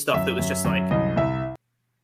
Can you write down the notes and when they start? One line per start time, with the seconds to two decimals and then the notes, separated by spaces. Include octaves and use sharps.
0.14 F#2 E5
0.39 F#2
0.65 F#2
0.91 C2 D#5
1.16 C2 E5